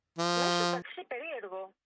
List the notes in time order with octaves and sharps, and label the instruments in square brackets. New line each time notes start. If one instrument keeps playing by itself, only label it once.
[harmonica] F3